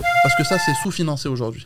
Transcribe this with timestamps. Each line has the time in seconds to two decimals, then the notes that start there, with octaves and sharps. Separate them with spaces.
0.04 F5
0.51 A5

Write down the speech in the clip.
parce que ça, c'est sous-financé aujourd'hui.